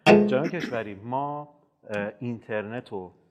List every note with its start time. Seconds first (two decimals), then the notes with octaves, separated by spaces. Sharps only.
0.07 G#2 B2 F3 G#3 A3